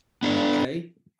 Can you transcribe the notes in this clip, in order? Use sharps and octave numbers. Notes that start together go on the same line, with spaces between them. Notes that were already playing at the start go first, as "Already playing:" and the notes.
B3 D4 A4 D5